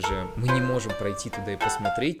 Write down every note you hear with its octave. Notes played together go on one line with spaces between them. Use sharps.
A4 A#4
C#4 F4 B4 C5
D5
A#3
G3 A4 F#5
F5